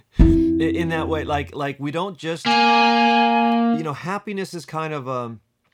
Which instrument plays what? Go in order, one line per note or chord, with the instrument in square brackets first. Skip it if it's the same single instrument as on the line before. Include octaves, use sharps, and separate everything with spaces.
[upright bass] F2 E4
[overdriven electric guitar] A#3 [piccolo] G#5